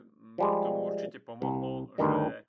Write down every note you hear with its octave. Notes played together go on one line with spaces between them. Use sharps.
F3 G3 G#3
C2
D2 G2 D#3 G3